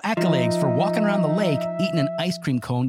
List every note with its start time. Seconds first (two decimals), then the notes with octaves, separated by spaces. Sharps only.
0.17 F3 D#4 E5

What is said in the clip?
accolades for walking around the lake eating an ice cream cone,